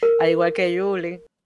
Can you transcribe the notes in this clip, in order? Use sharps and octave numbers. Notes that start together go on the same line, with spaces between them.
A#4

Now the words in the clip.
al igual que Julie,